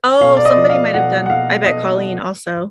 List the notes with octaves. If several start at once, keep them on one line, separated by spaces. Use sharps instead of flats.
B1 F5
D5
D#5
F3
F5
B1 F#5
F#5
B1 F5
B1 D#5